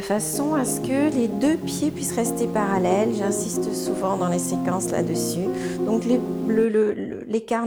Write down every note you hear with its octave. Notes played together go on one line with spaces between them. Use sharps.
D#3
G#3 C#4 F4
D#3
G#3 C#4 F4
A#2
G#3 C#4 F4
A#2
G#3 C#4 F4
F#2
C#3 F3
F#2
C#3 F3
F3
A#3 C#4 F4
F3
A#3 C#4 F4
A#2
G#3 D#4 F#4
A#2
G#3 D#4 F#4
F3
C4 D#4 F#4
F3
C4 D#4 F#4
C3
F3 C4 F4
C3
F3 C4 F4
A#2
F3 A#3 D#4
A#2
F3 A#3 D#4
F3
C4 F#4
F3
C4 F#4
F3
G#3 C4 F#4
F3
G#3 C4 F#4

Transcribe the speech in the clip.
façon à ce que les deux pieds puissent rester parallèles. J'insiste souvent dans les séquences là-dessus. Donc l'écart